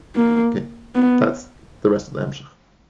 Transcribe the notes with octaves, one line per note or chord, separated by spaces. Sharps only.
A#3
B3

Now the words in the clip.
Okay, that's the rest of the Hemshech.